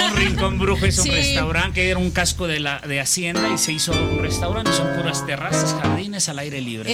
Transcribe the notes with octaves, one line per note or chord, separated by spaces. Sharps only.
D#1 C2 A#3
A2 C4 A#4 E5 C7
G#6
G1 F2 A4 D6
C#3 F3 E4 C#5 C#6 G6
D#3 C4 D#4 E4
G2 D#3 G#3 A#3 C4